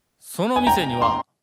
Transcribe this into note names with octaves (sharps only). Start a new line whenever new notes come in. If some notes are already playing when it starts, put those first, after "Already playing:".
G#5
G5 A#5
C6